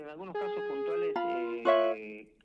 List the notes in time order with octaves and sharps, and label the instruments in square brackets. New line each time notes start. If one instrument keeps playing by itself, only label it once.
[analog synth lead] G#4
[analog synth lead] F4 [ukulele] F5 B5
[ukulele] F4 C#5 E5 [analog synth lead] F#6